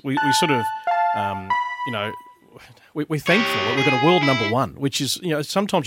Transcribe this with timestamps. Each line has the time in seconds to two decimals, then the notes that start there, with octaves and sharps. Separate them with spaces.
0.17 A5 F#6
0.87 F5 A5
1.50 B5
3.27 G4 C#5
3.78 G#4
4.23 E4